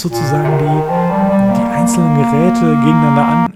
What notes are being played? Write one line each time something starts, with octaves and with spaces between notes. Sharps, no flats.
A#2
C3
D#3
D#3
F3
G3
G3
A#3
A#3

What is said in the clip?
sozusagen die, die einzelnen Geräte gegeneinander an,